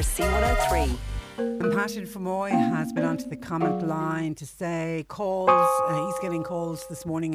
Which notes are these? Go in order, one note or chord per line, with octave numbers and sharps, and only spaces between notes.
G#4 D#5 F5 B5
E5 F#5 A#5
A#3 A#4 C5
G#3 A#4
A#3 B3 C#4 E4 F5 G5
B3 C4 C5 D5
F#3 F4 G#4 F5 F#5
F4
C5 G#5 C#6 D#6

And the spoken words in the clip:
C103. And Patton Fermoy has been onto the comment line to say calls. Uh, he's getting calls this morning,